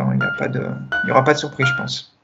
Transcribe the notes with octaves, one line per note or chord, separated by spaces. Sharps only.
F6
F#6
F6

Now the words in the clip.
Hein. Il n'y a pas de, il n'y aura pas de surprise, je pense.